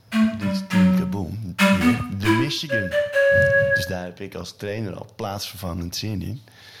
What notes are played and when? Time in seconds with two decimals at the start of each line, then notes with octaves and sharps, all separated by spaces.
0.12 A3
0.42 G3
0.71 F#3
1.59 G3
1.81 B3
2.25 E4
2.70 C#5
2.92 D5
3.14 C#5